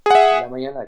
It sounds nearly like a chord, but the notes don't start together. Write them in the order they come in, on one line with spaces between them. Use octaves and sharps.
G#4 F#5 E5